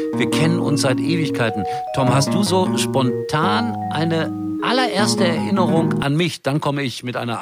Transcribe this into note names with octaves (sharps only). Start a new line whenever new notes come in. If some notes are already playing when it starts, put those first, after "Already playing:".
Already playing: D#4 A#4
A#2
A#2 C#4
C#4
A#4
F#5
D#5
G#2 C#3
A#2 G#3
G#2
A#2 F#4
A#4
G#2 F#5
F#3
D#4
G#4
A#2 G#3
A#2
G#2 G#3
A#2
F#3
A#2 D#3 F#4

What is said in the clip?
Wir kennen uns seit Ewigkeiten. Tom, hast du so spontan eine allererste Erinnerung an mich, dann komme ich mit einer